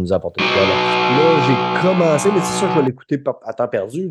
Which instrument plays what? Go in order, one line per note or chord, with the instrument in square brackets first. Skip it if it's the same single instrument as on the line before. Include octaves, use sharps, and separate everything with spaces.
[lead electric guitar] F#3 D#4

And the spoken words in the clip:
nous apporter de quoi là. Là, j'ai commencé, mais c'est ça, je vais l'écouter à temps perdu.